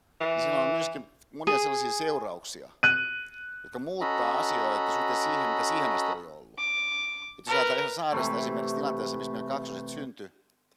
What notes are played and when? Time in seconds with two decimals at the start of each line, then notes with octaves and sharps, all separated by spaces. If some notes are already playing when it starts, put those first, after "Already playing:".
0.21 E3
1.47 G#4
2.83 F#6 D#7
4.01 C#4 F#4 A4 D#5 A#5 B5
6.58 D6
7.47 A#4 B4
8.12 C3 E3 A3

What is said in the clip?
niin sillä on myöskin monia sellaisia seurauksia, jotka muuttaa asioita suhteen siihen, mitä siihen asti oli ollut. Et jos ajatellaan Esa Saaresta esimerkiksi tilanteessa, missä meidän kaksoset syntyi,